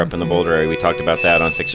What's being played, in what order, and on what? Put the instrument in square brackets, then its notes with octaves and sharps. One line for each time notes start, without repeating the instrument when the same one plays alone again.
[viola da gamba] F#4 B4
[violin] E7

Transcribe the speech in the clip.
up in the Boulder area. We talked about that on Fix